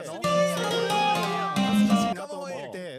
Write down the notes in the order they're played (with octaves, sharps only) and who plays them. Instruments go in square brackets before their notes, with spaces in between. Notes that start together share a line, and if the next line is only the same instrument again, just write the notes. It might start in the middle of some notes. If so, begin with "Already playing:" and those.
[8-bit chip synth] F3 [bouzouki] D5
[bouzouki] A#4
G#4
A#4
G#4
F4
G4
[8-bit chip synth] G3 [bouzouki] C4
[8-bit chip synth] G#3
[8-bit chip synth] G3 [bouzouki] A#3